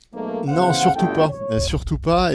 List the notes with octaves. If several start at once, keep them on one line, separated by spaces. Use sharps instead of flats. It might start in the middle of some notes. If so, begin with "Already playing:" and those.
B1 G#2 A3 A#3
E2 C#3 C5 F5 F#5
G1 D2 A4 G5
C#5